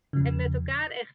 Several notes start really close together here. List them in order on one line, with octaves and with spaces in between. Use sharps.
C#3 F3 E2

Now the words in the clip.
en met elkaar echt